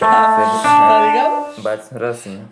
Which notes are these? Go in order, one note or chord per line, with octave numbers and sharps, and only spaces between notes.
A3
D4